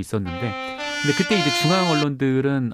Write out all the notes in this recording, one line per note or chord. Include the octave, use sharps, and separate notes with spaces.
C4
D4
F4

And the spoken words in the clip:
있었는데 근데 그때 이제 중앙 언론들은